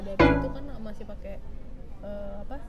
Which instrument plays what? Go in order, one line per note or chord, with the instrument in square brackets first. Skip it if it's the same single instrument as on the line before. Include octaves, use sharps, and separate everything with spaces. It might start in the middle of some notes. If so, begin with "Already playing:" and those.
[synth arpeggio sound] G#1 C#4 D4 E4 B4 C7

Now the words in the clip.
dari situ kan masih pakai eh, apa